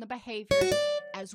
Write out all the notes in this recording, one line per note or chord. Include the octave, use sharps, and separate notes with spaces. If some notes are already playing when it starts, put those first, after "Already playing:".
C#5
F#4
D5